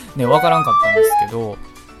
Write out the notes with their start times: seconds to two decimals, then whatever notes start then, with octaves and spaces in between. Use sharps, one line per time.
0.21 B4
0.33 F#5
0.51 D#6
0.65 D6
0.82 E5
0.95 A4
1.09 G#5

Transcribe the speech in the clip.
ね、わからんかったんですけど、